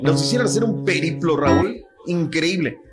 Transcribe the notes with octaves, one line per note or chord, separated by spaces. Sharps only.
C#3
F#2 E4 A#6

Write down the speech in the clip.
Nos hicieron hacer un periplo, Raúl, increíble.